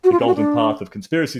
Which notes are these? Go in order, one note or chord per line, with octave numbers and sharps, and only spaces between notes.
F#4
F4
C#4
F#4
D4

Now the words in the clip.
the golden path of conspiracy